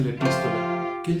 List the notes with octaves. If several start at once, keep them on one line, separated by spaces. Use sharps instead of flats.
F3 A3 F4 G4 C5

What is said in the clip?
en la epístola que él